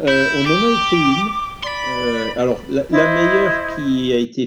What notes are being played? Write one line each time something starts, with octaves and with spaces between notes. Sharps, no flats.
E4 G6
G4 D6
D5 B5 C6
E4 C5 D#5